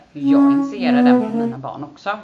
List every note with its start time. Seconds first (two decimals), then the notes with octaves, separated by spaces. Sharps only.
0.20 C#4
0.76 B3
1.19 A3
1.31 A#3